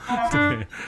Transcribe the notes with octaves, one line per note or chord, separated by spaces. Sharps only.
B3
A#3
E4
D4